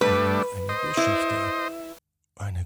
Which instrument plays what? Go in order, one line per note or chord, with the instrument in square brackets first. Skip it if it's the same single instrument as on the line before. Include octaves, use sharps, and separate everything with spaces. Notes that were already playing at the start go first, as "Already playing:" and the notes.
[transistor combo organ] G3 A3 D4 [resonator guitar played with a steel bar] B4
[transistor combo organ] C5 D#5
[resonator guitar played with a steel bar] E4